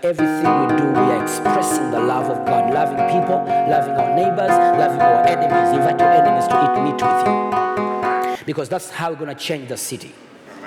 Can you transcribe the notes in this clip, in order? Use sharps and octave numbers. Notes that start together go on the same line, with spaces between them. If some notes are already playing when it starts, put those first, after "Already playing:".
D#3
G#3 B3 F#4
D#3
G#3 B3 F#4
D#3
G#3 B3 F#4
D#3
G#3 B3 F#4
C#3
F#3 A#3
C#3
F#3 A#3
C#3
F#3 A#3
C#3
F#3 A#3
C#3
F3 B3 F4
C#3
F3 B3 F4
C#3
F3 B3 F4
C#3
F3 B3 F4
G#3
B3 F#4
G#3
B3 F#4
G#3
B3 F#4
G#3
B3 F#4